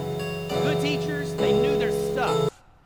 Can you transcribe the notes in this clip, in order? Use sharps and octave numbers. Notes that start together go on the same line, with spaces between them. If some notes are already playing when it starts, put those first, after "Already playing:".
Already playing: F#2 C#3 E3
C#5
F#2 C#3 E3 D5
C#2 C#3 E3
C#3 E3 A4